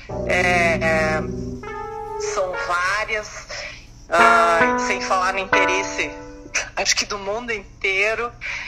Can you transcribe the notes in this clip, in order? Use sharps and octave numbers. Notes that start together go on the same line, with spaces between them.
B1 F2 B2 G3
G#4 A4
A4 A#4 C#5
A#3 A4 A#4 C#5
B3
D4 B4 E5